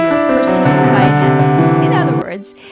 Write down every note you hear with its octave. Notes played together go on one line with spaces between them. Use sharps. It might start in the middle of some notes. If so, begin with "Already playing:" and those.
Already playing: E4
D4
C4
F#3
D3
C3
B2
D3
C3
D3
E3